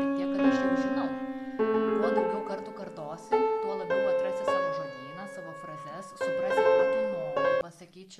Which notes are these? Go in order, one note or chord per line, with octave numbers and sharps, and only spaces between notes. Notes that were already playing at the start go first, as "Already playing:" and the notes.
Already playing: C#4
C#4
C4
A3
A3
G#4
C5
A4
A4
C5
C#5
C5
C5
A4
C5
C5
C#5
C5